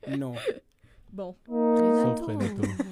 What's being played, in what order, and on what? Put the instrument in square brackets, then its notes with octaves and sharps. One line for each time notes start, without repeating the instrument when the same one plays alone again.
[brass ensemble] A#3 D#4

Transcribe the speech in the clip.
Non. Bon, Renato. Sauf Renato.